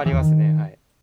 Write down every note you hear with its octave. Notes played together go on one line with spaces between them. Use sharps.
E3
E2
D#3